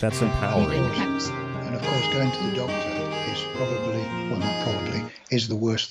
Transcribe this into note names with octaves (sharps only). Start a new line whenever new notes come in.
C3 G4
G#3
D#3
C#4
C3
G#3
D#3 G#4
C4
G#4
G3
D#4 G4
D#3
G#4
C4
A#2 C5
C4
A#4
F3
D#4 G#4
A#2